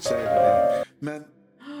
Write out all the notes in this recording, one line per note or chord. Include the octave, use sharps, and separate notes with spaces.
C#5 D#5
D#5 F5
C5 D5